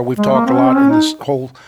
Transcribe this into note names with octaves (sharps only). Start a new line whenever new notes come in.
G#3
A#3
C4
C#4
C4
C#4
D#4